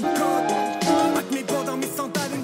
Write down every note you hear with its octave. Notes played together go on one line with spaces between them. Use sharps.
D#4 F4 G5
G#5
D4 E4 G#5